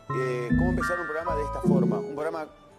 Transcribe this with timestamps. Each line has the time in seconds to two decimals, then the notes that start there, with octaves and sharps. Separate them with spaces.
0.09 C#3 C6 E6 A#6
0.50 G#1 E2 D#3 A3 B3 A6
0.80 D6 F6 G6 A6 A#6
1.25 A1 C#5 B5 D#6
1.63 D3 F3 G#3 A#3 F4 F#4
1.92 G#4